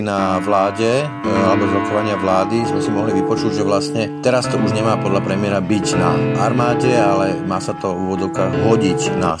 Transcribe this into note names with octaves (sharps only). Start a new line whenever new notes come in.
G2
A2
G2
A2
E3
E3
D3
E3
D3
D3
E3
D3
C3
A2
C3
E3
E3
D3
C3
A2
D3
E3
E3
E3
E3
C3
D3
D3
E3
E3
G3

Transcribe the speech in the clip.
na vláde e, alebo z rokovania vlády sme si mohli vypočuť, že vlastne teraz to už nemá podľa premiéra byť na armáde ale má sa to v úvodokách hodiť na